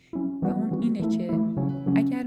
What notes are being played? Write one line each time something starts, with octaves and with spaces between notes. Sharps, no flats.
F#3 C#4 E4
E3 G3 B3 F#4
E3 G3 B3 F#4
E3 A3 E4
E3 A3 E4
C#3 F#3 C#4
C#3 F#3 C#4